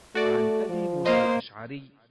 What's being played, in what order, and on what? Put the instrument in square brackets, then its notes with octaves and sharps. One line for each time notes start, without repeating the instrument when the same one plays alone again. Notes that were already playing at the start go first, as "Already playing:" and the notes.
[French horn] A3 [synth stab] F#4 D5
[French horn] F3
[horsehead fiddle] A#3 C5 [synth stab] D#5 F5